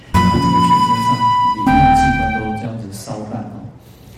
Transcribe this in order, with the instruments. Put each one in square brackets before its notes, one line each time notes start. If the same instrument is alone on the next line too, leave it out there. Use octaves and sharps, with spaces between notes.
[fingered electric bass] F#2 A#2 F3 [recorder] B5
[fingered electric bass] A#2 C#3 F3
[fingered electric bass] D#1 D2 C4 [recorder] G5